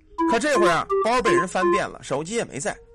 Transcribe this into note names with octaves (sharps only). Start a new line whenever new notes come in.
E4
F4
G4
F4
F4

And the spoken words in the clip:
可这会儿啊，包被人翻遍了，手机也没在